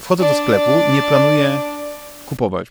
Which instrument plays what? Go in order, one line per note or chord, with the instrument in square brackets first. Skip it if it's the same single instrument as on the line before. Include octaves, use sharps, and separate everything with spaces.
[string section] D4 [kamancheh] D5